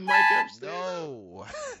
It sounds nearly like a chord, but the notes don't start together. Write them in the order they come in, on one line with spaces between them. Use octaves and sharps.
G#5 B5 A5